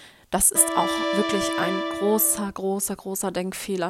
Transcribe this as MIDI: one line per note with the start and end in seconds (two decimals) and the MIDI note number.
0.56 2.47 64
0.56 2.47 74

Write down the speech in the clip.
Das ist auch wirklich ein großer, großer, großer Denkfehler.